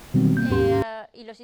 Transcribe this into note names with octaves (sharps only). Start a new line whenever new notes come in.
B2 D#3 F#3 G3 B3 C4
A#3 G6
D#2 G#2 C#4 G4 C6